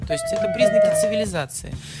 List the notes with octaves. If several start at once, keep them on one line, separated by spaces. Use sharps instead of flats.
E5
D#5